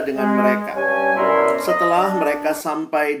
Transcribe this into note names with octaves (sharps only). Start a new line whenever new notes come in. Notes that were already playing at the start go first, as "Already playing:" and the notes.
G#3
G2 G3 C#4 G#5
F#2 B2 D4 E4 A#4 C6
D#5
D4